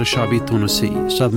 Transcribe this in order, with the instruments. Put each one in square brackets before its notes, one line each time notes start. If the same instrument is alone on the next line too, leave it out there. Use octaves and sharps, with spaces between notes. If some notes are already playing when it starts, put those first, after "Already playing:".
Already playing: [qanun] G#4
[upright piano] C#3 [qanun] C#5
[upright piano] C#4
G#3
F#4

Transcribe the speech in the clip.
الشعبي التونسي. أستاذ